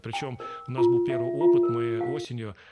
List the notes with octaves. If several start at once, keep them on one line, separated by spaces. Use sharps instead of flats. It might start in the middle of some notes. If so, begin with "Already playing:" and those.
G5
A#4
F4
E5
F4
A#4
F5